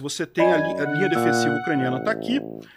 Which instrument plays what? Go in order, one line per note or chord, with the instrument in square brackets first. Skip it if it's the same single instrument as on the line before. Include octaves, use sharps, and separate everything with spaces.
[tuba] F#2 [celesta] D5 D#5 B5 [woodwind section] G#5
[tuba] D3 [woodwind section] F#5
[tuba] A#2 [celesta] E6
[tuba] A1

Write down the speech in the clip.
Você tem a, li- a linha defensiva ucraniana tá aqui,